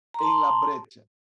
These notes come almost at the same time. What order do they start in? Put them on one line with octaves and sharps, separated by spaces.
A#5 C6 A5